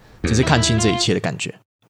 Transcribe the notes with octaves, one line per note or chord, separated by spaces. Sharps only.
D#2
E4
F4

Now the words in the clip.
只是看清这一切的感觉。